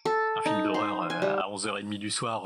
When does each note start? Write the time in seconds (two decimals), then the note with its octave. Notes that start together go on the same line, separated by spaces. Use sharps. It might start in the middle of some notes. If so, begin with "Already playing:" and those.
0.05 A4
0.46 D#4
0.74 C5
1.10 G#5
1.22 G3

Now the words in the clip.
un film d'horreur euh, à 11h30 du soir.